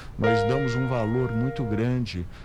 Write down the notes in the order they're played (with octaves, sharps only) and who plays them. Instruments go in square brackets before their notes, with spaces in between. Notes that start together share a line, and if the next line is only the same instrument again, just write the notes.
[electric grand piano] A#4 F5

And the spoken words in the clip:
Nós damos um valor muito grande